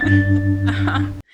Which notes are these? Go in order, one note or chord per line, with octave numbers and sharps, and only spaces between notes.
G2 D4 A6